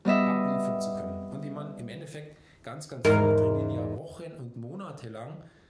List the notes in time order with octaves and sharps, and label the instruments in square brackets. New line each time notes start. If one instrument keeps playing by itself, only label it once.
[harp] G3 B3 D#5 E5
[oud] E2 G#2 A#4